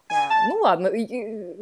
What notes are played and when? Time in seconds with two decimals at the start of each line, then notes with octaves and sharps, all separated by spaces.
0.10 G#5
0.30 A5